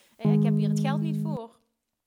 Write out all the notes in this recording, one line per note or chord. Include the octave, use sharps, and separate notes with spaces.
D#3 G#3